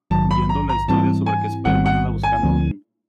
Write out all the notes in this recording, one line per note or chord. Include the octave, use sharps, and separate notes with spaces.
A#1 G#2 D#3 F#3 A5
B5
A#5
A#5
G#2 E3 G3 C4 E4 A5
G#5
A1 G#2 D#3 G3 C4 F#5
F#5
G#5
D2 D3 F3 A3 C4